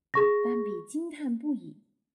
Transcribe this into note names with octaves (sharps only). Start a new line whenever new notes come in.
G#4 C#6 A#6